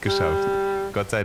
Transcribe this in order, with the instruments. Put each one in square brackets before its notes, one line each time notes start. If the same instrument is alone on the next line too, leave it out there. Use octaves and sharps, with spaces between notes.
[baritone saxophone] G3